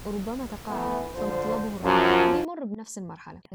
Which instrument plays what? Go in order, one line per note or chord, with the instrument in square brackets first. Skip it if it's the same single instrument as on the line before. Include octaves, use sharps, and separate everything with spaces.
[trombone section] E3 A3 B3
D3 F3 C5
[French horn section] F#2 [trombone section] F3